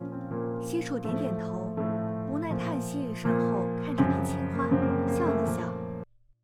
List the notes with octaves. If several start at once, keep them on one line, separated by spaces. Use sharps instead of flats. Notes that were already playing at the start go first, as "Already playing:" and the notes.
Already playing: A#2 F3 C#4 F4
C4
A#2 F3 A#3
A2 F3 A3
A2 F3 A3
A#2 F3
A#2 F3 A#3
F#2 C#3 F3 C4
A#3
F#2 C#3 F3 C4
A#3
C4
A#3
A#3
A3
A#2 F3 A#3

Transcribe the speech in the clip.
西楚点点头，无奈叹息一声后，看着倪清欢笑了笑。